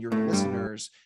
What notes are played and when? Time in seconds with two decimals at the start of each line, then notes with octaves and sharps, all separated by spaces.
0.12 A2 A3
0.33 G2 G3